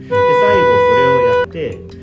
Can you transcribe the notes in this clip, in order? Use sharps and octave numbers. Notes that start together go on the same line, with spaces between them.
B4